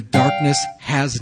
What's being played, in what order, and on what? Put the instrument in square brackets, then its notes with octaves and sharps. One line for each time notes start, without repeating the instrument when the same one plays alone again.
[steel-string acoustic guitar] F5 G5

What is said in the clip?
darkness has